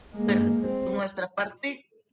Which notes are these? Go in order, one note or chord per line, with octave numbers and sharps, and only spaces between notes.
G#3 A#3
C4